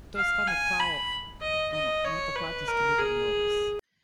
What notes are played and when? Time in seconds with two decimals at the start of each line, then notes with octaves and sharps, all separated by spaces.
0.17 F5
0.47 G#5
0.80 B5
1.42 D#5
1.73 D#5
2.05 C#5
2.36 B4
2.68 A#4
2.99 G#4